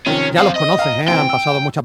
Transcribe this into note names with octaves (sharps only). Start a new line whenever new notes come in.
C3 D#3 F3 C#4
F#2 C4 F5
D#5
F5 A#5
C3 E3 C4 G5
E6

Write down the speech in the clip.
Ya los conoces, ¿eh? han pasado muchas